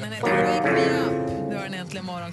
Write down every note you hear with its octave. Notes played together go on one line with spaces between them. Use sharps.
D#2 D#3 F#3 A#3
F2 A2 C#3